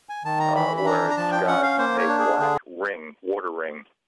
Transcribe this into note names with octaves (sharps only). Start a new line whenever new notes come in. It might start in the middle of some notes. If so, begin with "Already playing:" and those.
G#5
D#3 A5
A#5
E3 B5
B5
D4 A#5
A#5
F3 A5
G5
C#4 F#5
F5
A#3 C5
C#5
D4
G#4
D3 G#4